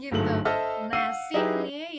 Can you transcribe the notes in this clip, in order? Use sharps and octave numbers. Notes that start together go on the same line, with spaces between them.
G1 G#2 F#3 A3 F#7
A4 C5 D#5 E5 A5 F6
F5 F#5 E6 C7 D#7
F#3 D#4 E4 G4 G#4 B4